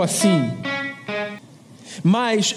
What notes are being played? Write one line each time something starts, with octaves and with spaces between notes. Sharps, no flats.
E4
C#4
G#3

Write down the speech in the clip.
assim, mas